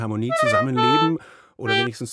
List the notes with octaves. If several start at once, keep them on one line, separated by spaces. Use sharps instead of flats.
E5
D#5
D5
D#5
A4
G4